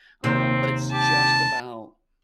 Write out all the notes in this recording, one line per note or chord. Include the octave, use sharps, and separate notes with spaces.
D#2 C3 C4
G4 A5